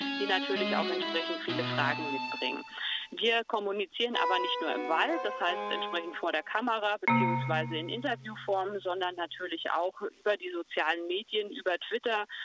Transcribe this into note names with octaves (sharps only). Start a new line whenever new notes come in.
C#4
G#3
F#4
E4
B2
A5
B4 B5
B3 F#4
C5
G#3
C3 A#3